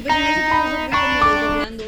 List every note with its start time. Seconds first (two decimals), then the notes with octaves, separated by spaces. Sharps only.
0.09 D#4 A#5
0.51 B5
0.93 D4 C#6
1.22 D6